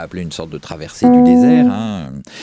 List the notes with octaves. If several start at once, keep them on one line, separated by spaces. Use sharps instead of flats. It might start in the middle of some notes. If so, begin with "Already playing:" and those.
B3